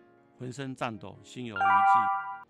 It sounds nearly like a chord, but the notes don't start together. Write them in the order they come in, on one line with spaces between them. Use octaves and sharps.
F6 G5 D6 B5